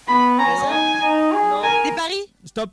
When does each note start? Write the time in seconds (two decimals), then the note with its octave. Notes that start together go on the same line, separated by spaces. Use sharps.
0.08 B3 B5
0.39 C#4 A#5
0.70 D#4 G#5
1.01 D#4
1.32 G#4
1.63 A#4 G#5